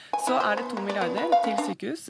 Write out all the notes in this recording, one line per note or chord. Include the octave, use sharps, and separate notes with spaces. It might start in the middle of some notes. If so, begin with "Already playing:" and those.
G#5
E4
C5
B3
A#3
D5
B3
B4
F5
C#4
D4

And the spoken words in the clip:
så er det to milliarder til sykehus.